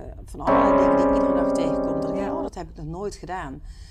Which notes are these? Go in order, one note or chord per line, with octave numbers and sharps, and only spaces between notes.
C3 G3 G#3 C#4